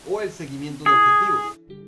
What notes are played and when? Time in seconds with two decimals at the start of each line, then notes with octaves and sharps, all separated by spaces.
0.86 G#4